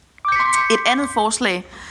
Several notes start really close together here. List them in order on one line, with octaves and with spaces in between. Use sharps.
D6 G6 C#7 B6 C6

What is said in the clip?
Et andet forslag,